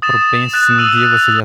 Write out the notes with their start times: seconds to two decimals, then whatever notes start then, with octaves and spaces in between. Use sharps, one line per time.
0.02 D#6 A6 E7
0.53 F#6 A6 E7
0.78 D#6 E6 D#7 F7 F#7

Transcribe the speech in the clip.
propenso, se no dia você já